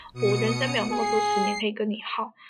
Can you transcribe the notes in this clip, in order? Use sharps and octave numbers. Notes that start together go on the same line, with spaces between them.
B2 D#6 C#7
G#4 C7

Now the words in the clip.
我人生没有那么多十年可以跟你耗，